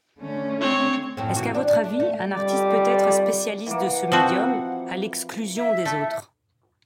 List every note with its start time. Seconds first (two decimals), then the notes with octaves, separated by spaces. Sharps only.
0.19 D3 A3 C#4
0.61 C4 C#5
1.17 F#2 A2 C4
1.36 C3 E3 F#4
1.55 D4
1.72 A3
1.84 D4
2.00 A3
2.33 F2 D3 G3 D5
3.66 E3 A#3 F#5
4.12 F3 C4 F#4
5.58 E5
5.85 A3